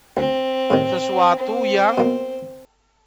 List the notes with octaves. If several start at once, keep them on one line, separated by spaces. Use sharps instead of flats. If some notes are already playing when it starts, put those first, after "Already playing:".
D2 C4
A2 C3 D#3
C4 C5
B2 A#3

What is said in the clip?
sesuatu yang